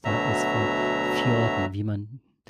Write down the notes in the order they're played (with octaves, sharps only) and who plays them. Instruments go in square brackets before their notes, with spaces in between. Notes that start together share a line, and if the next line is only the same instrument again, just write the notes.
[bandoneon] D2 B2 F#3 E5 A#5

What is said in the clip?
Da ist von Fjorden, wie man